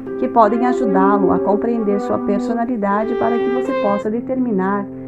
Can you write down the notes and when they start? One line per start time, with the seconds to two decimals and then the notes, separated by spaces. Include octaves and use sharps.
0.44 F4
0.82 C#4
1.73 C#4
1.88 B3
3.00 G4
3.68 C5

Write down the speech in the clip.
que podem ajudá-lo a compreender sua personalidade para que você possa determinar